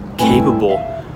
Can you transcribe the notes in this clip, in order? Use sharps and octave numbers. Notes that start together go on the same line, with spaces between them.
G2 A3 C4 E4 B4 G#5
E5 F5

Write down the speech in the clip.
capable